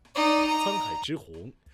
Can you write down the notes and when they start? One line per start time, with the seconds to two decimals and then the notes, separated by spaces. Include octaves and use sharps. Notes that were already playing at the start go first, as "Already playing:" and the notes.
0.15 D#4 D5
0.47 A#5